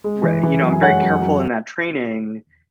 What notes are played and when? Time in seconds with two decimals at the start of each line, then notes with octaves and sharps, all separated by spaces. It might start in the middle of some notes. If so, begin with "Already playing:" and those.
0.04 G#3
0.23 E3
0.43 E3
0.62 F#2
0.72 G#5
0.82 G#3 C#5 F#5
1.01 F#2
1.21 F#2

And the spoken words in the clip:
you know, I'm very careful in that training,